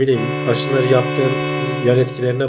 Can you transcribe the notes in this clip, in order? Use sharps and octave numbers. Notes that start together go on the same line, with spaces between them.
D3 F#4 C5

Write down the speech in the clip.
bileyim aşıları yaptığın e, yan etkilerine